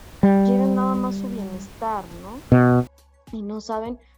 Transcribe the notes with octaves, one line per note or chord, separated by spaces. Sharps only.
G3
B2